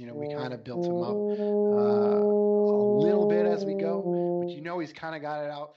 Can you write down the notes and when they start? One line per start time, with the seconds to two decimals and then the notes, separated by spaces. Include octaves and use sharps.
0.12 D3
0.75 F3
1.06 G#3
1.37 G#3
3.57 G3
4.04 F3